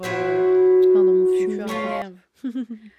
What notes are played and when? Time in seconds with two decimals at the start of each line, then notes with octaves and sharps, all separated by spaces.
0.03 F#3 E4 F#4 C5
1.68 A3 C#4 E4 F4